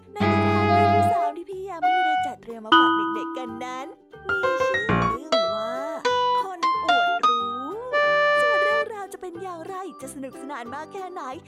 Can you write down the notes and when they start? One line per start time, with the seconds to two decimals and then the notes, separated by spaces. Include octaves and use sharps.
0.20 G2 G#3 E4 G#4
0.69 F5
1.82 F#5
2.72 E4 B5 D#6 F#6 F#7 G7
4.29 F6
4.43 C5
4.60 C5
4.74 A#6
4.89 A#1
5.02 C#6
5.32 E5
6.05 B4
6.63 C6
6.88 F5
7.23 D#6
7.93 D5